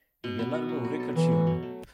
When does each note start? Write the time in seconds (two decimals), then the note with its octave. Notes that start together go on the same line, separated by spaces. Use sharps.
0.24 B2
0.39 B3
0.55 F#4
0.69 F#3
0.85 F#4
1.00 A4
1.15 E3 F#3
1.32 F#4
1.47 F#3
1.63 A3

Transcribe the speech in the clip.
நீங்கள் எல்லாருமே ஒரே கட்சி ஒன்று